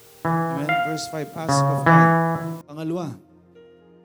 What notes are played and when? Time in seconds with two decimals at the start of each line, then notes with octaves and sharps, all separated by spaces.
0.25 E3
0.69 F5
1.49 C#3
1.86 E3